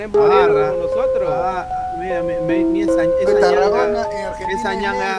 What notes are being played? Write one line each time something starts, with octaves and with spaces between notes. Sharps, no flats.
G#4
C5
C5
F#5
F#5
C5
E4
C5
G#4
D#5
A5
A5
A5